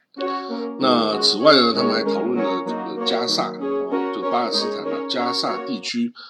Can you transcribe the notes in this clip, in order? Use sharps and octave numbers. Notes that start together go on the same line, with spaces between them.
C#4 F#4 C#5
A#3 C#4 A#4
D#3 G#3 F#4
G#3 C#4 F#4
C#4 G#4 C#5
D#3 G#3 C#4 A#4 C#5
G#3 C#4 A#4
F#3 C#4 A#4 C#5
F#3 A#3 D#4 F#4
A#3 F#4 A#4 C#5
D#3 F#3 A#3
C#4 G#4 C#5
C#4 F#4 A#4 C#5
C#4 A#4 C#5
G#3 D#4 G#4 C#5
C#4 A#4 C#5
C#4 F#4 A#4 C#5
A#3 F#4 A#4 C#5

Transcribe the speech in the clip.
那此外呢，他们还讨论了这个加萨哦，这个巴勒斯坦呢，加萨地区